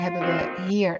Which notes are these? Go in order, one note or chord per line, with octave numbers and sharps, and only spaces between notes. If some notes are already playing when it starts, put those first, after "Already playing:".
Already playing: F4
D#3 F#3 C4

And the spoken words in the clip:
hebben we hier